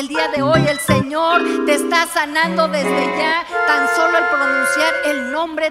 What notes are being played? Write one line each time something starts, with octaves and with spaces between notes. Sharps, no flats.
A#4 B4 G#5 A#5
C3
C#2 C#3 F3 C4 G5 B6
B6
B1 G2 C5 A6
C4 D4 E4 G4 G#4 A#4
F#3
C4 C#4 D#4 E4 F#4 G#4
F4 A4 A#4 F5
C5 C#5 F#6